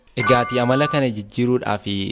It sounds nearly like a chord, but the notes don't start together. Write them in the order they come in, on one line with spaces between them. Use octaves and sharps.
C7 F#6 D6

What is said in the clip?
Egaati amala kana jijjiiruudhaaf